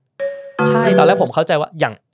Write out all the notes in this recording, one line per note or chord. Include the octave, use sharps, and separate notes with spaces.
C#5
D3 A3 F#4 B4 A5
F#3 G4 B4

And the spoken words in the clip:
ใช่ตอนแรกผมเข้าใจว่าอย่าง